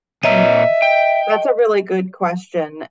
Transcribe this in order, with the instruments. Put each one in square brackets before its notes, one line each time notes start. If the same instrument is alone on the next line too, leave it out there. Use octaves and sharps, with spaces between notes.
[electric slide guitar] A#2 C#5 A#5 [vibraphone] D#5 [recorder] E5
[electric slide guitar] G5